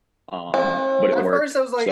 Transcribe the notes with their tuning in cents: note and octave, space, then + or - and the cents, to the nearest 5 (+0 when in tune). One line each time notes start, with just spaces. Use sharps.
C4 +45